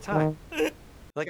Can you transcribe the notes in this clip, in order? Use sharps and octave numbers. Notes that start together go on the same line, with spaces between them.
D#3